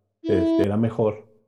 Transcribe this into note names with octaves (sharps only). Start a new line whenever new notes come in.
E4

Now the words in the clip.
este, era mejor,